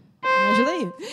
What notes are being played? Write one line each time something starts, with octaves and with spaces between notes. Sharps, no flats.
C5